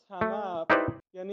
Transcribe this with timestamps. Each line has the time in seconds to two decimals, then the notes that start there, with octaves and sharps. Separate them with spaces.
0.21 A3
0.70 D#4 E4 G4 B4 C5 D5